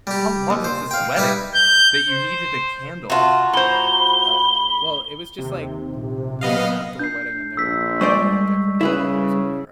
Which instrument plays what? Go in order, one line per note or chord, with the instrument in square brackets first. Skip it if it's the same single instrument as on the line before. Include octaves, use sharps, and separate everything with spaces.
[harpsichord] G3 G4
D#2
C5
F5 G5
G3 D#4 E4 B4
[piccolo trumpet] G6
C5
[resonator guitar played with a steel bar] C3 A5 [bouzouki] F4 F#4
[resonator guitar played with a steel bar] A2 C5 [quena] A#5 [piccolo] G7
[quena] B5
[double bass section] D#2 D#3 [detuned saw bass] C3
[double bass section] A#1
[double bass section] F#3 A#3 [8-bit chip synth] B3 D#5 F5
[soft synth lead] D4 [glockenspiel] G6 C7
[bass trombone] A#1 [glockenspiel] E6 B6
[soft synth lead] G3 [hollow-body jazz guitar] G#3 C5 D5 [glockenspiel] C#6
[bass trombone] C#3 [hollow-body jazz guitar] E4 G#4 B4